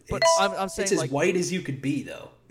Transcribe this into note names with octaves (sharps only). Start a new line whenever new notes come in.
E5 B5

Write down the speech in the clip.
But it's I'm- I'm saying, it's as like- white as you could be, though.